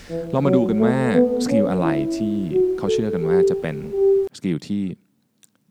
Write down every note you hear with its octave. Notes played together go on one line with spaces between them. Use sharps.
E3
F#3
A3
B3
C#4
E4
F#4
A4
G4
G4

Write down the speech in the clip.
เรามาดูกันว่า skill อะไร ที่เขาเชื่อกันว่าจะเป็น skill ที่